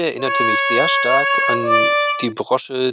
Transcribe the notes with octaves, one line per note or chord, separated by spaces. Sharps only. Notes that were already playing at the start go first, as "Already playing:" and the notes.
C#5
D5